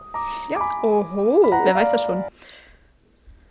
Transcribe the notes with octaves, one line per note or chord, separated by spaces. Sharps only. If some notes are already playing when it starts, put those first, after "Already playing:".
Already playing: D#6
A#5 D6
D6
G#5 B5
B5
F#5 A#5
D5 F5